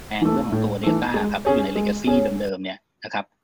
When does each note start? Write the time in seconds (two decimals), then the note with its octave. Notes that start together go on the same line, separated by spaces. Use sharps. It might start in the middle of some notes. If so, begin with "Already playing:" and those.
0.21 E3 A3
0.52 A2
0.83 E3 A3
1.14 G#3
1.45 C#4 G#4 C#5
1.75 G#3
2.07 C#4 G#4 C#5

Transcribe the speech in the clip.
งเรื่องของตัว Data ครับที่อยู่ใน Legacy เดิมๆเนี่ยนะครับ